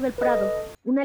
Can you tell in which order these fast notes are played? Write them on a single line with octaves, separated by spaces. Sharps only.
B4 D#5 A4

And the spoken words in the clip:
del prado, una